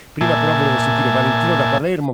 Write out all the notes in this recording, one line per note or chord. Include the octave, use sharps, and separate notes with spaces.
A#2 E5 G#5 A5